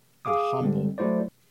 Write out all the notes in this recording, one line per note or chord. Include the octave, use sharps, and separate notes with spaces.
G#4 F5 D6 D#6
D3 G3 G#3 C4
F#3 A3 E4 C5 D5